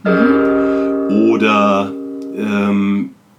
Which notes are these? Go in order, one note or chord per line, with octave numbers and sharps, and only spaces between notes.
C#4 G4 G#4 A#4 D#5 F6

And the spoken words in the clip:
Mhm. Oder ähm,